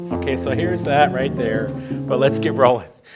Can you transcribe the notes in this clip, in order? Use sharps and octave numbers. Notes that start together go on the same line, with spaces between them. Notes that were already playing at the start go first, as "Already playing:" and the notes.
Already playing: F3
F2
C4
A2
F3
C#2
F#3
D#2
C4
C#3
C4
C#3
A3
A2
F3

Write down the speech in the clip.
Okay, so here's that right there. But let's get rolling.